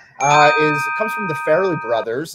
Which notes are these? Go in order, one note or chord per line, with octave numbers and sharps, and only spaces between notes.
D7
A#5 D#6 G6 D#7